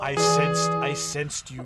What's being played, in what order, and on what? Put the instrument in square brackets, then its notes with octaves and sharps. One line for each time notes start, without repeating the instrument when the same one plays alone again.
[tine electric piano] E3 D5 [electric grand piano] G#4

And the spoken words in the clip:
I sensed I sensed you.